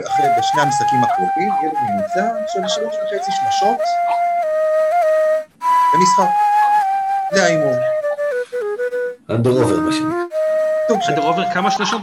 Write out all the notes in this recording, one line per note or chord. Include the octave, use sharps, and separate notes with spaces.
G5
F5
G5
B5
G5
G#5
F5
G5
G#5
F5
D#5
F5
D#5
F5
D#5
D5
D#5
G5
D#5
F5
D#5
F5
D#5
B5
G#5
G5
D5
D#5
D5
D5
B4
B4
G#4
B4
B4
D#4
F4
D#5
G5
F5
F5
G5